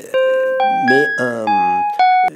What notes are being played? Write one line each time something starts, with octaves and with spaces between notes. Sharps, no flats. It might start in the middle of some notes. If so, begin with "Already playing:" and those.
C5
G5
G#6
G#5
F#5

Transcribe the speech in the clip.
mais un,